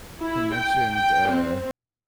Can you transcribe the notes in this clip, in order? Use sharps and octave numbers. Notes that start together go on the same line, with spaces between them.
E4
G5
G5
C4